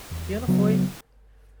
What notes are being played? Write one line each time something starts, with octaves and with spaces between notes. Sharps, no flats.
E2
C#3 F#3 B3